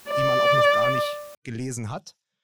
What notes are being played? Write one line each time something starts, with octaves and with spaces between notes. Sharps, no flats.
D5